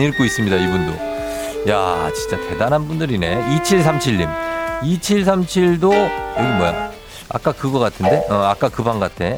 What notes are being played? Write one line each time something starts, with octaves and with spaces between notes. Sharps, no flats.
G4 A#6
F#4 F#5 A5
D4 G#4 E5
A4
B4
C4 B4
F4
E4
D4 G4 A#4
G#3 E5 F5 G#5
A#4 B4 D5 E5 F#5 G#5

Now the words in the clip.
읽고 있습니다, 이분도. 야, 진짜 대단한 분들이네. 2737님. 2737도, 여기 뭐야? 아까 그거 같은데? 어, 아까 그방 같아.